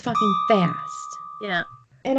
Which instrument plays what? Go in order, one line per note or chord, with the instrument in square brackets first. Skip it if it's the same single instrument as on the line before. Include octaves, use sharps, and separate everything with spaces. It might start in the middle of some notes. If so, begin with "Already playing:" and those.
[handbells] D6 D#6